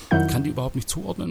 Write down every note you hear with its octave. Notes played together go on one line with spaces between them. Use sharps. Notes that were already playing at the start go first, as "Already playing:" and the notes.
F2 D#3 F#3 E4 F#5 G6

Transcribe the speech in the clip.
kann die überhaupt nicht zuordnen.